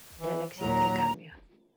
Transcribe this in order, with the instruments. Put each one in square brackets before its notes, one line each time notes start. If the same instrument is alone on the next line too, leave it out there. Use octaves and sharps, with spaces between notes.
[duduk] E3
[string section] D#2 A#2 [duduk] F#3 [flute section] A#5